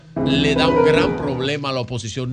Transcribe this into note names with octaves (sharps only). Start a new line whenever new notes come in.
C#2 C3 E3
F2 D3 B4
B4
A#4
E2 B2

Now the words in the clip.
le da un gran problema a la oposición.